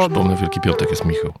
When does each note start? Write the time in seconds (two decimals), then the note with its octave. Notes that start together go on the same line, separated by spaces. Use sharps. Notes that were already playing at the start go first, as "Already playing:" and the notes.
0.10 G4
0.69 B4
0.75 A4
0.97 A4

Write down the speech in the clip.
Przypomnę, Wielki Piątek jest Michał.